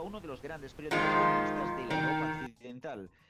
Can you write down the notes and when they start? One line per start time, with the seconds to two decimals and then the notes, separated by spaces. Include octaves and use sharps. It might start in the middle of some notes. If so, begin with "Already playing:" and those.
0.91 D#3 F3 G#3 F4
1.90 D#3